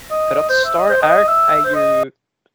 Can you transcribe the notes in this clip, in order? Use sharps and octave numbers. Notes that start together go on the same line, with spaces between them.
D#5
D#5
C5
E5
D#5
C5
D#5
E5
C5
D#5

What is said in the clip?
For at Star Air er jo